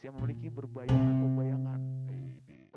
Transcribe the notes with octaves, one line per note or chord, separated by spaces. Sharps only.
A#2
C3